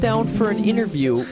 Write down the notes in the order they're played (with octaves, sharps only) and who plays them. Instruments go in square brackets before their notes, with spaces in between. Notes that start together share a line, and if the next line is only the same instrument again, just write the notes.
[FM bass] C3
D3
F3
G#3
A3
G#3
G3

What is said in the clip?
down for an interview